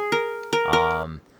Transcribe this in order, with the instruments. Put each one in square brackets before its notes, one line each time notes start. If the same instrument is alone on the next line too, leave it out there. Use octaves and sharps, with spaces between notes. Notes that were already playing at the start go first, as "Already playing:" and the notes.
Already playing: [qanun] G#4
A#4
A#4
A#4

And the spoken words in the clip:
Um